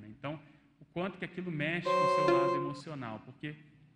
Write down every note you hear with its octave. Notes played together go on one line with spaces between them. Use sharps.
F#3 C5
F4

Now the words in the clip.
Né? Então, o quanto que aquilo mexe com o seu lado emocional, porque